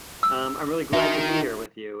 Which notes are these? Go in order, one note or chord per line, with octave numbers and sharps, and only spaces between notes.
E6
D4 D#4 F#4 A#4 E5